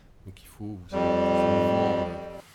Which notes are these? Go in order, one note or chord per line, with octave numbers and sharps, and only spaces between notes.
F2 G3